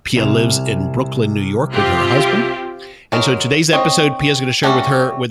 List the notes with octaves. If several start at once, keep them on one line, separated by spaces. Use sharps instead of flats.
C2 E7 F7
C4 F4 G4
F#3 G#3 A#4
C4 C#5 D#5
G3 A3 C#4 F#4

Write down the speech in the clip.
Pia lives in Brooklyn, New York with her husband. And so in today's episode, Pia is going to share with her, with